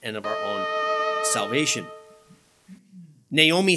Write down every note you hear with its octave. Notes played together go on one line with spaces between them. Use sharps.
A4 D#5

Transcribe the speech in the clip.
and of our own salvation. Naomi